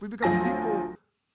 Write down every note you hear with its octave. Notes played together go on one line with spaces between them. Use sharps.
D2 F3 F#3 G#5 A#6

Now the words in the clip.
We become a people